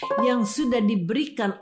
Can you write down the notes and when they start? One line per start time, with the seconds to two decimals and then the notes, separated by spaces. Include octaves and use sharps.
0.03 C6
0.10 C#5
0.18 C6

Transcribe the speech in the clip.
yang sudah diberikan